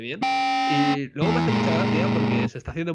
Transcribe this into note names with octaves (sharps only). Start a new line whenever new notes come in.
C#4 G5
E2 E3
A#2 G#3